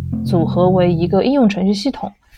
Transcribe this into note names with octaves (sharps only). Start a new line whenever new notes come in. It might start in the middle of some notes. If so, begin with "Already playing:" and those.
Already playing: F1
A3 C4
C3
G3 A#3
A3
F1 D#3 G3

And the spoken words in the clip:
组合为一个应用程序系统，